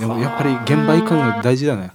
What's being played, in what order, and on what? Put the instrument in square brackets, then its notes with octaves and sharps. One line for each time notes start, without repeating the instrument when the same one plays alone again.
[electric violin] A#3
A3
A#3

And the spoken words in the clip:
でもやっぱり現場行くの大事だね。